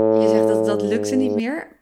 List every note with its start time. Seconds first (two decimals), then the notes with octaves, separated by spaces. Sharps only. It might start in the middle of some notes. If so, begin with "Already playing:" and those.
Already playing: A2
0.75 G#2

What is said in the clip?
Je zegt dat dat lukte niet meer.